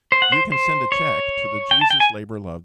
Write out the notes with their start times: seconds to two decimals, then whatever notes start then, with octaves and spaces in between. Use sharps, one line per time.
0.12 C5
0.22 F#5
0.32 C5
0.52 C5
0.92 C#5
1.71 G5
1.81 A5
1.91 G5
2.00 G#5